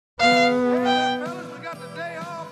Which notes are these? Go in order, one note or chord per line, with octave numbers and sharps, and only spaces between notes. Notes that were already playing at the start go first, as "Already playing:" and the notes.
B3 F5
G5